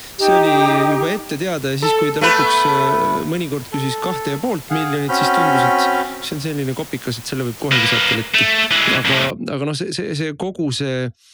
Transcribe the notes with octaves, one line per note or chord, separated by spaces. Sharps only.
D#4 G4
A4
A3 B3 B4
A4
G#4 F5 F#5
C4 C#4 F#4 B5 F6 G6
A#3 B4
A3
E3 G#3
F2 A2